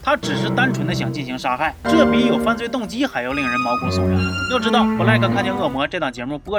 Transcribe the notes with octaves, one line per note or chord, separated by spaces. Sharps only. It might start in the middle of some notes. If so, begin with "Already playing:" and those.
C3 F#3 G3 E4 A4 A#4
D#2 A#3 G4 D5 F5 C6
D#6
F#2
F6
A3
A#2
B3